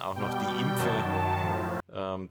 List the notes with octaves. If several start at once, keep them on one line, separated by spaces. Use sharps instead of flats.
B2 G3 G5
G5
F#2 D#3 F#3 A5
A5
A2 F3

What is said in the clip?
auch noch die Impfe ähm,